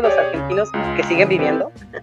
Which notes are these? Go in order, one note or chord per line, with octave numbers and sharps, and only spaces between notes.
G4 G#4 C#5 D5
C#3
D#6
C#2 G#3 F4
C#3 E3 G3
C4 E4 G4 A4 B4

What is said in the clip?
los argentinos, que siguen viviendo,